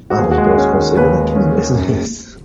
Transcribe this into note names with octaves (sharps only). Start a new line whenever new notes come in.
F#4
D#2 G#4
F#4
G#3
G#4
C#4
D#3
D#2 B4
G#3
C#4
D#3
F#2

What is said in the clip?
Ah, mas o próximo conselho é daqui uns dois meses.